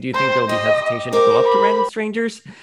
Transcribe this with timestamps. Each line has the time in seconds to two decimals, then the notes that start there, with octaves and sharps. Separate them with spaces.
0.14 C4 C5
0.49 G4 D#5
1.13 G4 A#4 C5 D6
1.44 B5